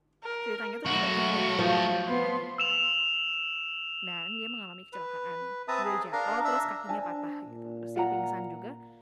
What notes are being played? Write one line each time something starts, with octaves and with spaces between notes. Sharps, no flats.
A#4
F#3 A3 E4 F#4 C#6
F3
B3 C6
E6 E7 F7
B4
C4 B4 E5 A5 A#5 D#6
G#4
D4 A#4 F5 A#5
D4 E5 A#5 E6
D4 C5 G#5 A5
A#2
F4 F#5 A#5